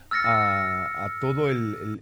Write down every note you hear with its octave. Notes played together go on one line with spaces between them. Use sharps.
E6 F6 A6 A#6 C#7